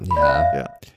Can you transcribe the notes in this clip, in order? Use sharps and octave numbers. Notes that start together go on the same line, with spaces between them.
B5
D5
F#6
E5
F5